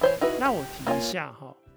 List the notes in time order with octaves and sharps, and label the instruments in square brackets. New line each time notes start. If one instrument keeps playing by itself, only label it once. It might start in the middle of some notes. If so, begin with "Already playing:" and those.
[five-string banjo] E3 C5 C#5
D#4 E4 F#4 B4
G4
A#3 F4 C#5 G#5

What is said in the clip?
那我提一下哈，